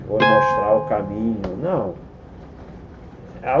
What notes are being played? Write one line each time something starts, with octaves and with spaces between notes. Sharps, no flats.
C5 G#5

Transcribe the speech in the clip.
vou mostrar o caminho. Não. A